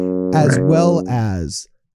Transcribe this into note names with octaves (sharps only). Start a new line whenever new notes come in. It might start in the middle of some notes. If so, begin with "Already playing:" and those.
Already playing: F#2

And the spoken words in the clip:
as Right. well as